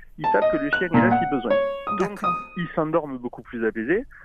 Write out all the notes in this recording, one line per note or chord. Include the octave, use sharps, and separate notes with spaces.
A5
D#5
F#6
A#2
F#5
C#5
D#6
D#6